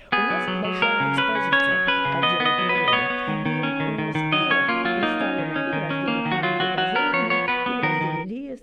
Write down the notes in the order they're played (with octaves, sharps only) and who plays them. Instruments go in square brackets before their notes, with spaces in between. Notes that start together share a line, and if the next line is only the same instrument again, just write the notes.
[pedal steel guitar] B3 G#4
F#3
F#3
F#3
G#3 A#4
C#3
C#4 B4
C#4
C#4 C#5
F#3
C#4 B4
C#3
B3 D#5
B3
D#5
F#3
B4
B3
D#5
B3 C#5
B3
D#3
D#3
C#4
D#3
D#3
D#3
F#3 D#5
C#4 C#5
A#3 F4
F#3 F4
A#3 D#4
C#4
D#3
C#4
D#3
C#4
A#3
D#3
F#4
F#3 F4
F#3 F#4
F#3 F#4
B3 A#4
F3 C#5
B3 C#5
B3 B4
B3
D#3 A#4
D#3